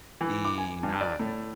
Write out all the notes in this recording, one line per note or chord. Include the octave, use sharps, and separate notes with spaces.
E3
D6
G#5
G2
D5
A2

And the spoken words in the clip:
Y nada,